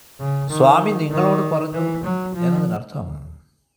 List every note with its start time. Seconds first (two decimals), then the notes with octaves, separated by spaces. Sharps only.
0.20 C#3
0.51 D#3
1.11 D#3
1.73 E3
2.04 F#3
2.35 F3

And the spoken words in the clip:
സ്വാമി നിങ്ങളോട് പറഞ്ഞു എന്നതിനർത്ഥം